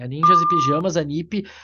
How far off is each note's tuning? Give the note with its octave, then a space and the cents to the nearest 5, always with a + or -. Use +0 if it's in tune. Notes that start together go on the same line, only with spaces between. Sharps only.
D6 +30